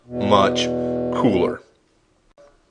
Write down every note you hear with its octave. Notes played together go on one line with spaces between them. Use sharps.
E2 B2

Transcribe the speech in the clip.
much cooler.